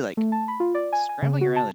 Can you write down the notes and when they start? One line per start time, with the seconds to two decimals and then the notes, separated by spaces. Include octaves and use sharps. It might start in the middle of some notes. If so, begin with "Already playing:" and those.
0.17 A3
0.32 A5
0.48 B5
0.60 F4
0.75 D5
0.93 G#5
1.09 G#5
1.22 C#3
1.41 F#4
1.56 A5